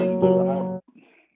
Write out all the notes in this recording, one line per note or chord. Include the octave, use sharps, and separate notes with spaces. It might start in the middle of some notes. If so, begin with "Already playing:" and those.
Already playing: F#3 A#3
F#3